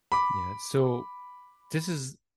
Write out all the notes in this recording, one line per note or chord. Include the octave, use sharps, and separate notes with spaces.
B5 D6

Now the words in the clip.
Yeah. So this is